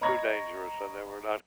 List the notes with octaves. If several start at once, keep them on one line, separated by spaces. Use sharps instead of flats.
D#5 A#5 B5 C#6 G#6 A#6